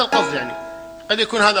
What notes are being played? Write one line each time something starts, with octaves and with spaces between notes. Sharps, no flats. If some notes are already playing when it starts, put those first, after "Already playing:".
E4 A#4 G#5